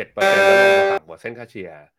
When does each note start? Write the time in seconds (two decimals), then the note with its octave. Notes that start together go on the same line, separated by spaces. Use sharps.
0.21 G3